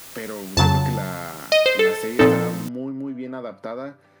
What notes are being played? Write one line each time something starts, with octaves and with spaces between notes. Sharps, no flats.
F2 C#3 F#3 A5
D#5
C5
A4
A#2 F3 C4 D#4 A4